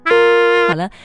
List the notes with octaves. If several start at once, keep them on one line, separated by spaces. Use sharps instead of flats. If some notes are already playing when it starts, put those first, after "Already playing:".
E4
F4 A#4